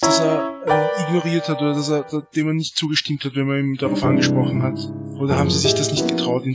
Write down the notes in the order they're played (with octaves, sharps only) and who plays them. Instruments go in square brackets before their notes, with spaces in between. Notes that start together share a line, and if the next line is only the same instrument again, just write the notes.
[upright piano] C#4 E4 C#5 A#5
A#4 B4 D5 G5
[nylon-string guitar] G3 D4 D#4 C#5
G2 C3 E3 G#3 D4 A5
G#2 C#3 E4
F#2 A2 F3 A#3 G#4 A5
A2 G4 G#4 D#5 E5
F3 A#3 B3 C#4 E4 F#4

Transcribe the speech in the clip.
das er äh, ignoriert hat oder dass er, dem er nicht zugestimmt hat, wenn man ihm darauf angesprochen hat? Oder haben sie sich das nicht getraut, ihn